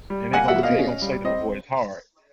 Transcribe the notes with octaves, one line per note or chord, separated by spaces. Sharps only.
G3
A#3 F#5 G#5
E5 F#5
B2
D#5 F5
C#4
G3
C4 D#5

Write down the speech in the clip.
And they gonna they gonna play them boys hard.